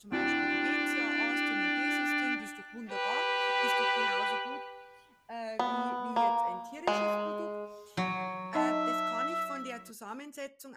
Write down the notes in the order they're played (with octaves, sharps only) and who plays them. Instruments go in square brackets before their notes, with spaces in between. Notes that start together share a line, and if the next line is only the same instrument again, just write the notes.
[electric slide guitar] C4 E4 F#4 [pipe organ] D4 D5 G5
[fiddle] G4 B4
[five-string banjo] B3
A#3
G#3
[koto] F#3
[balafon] D#4 D#5 A5 [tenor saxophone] E5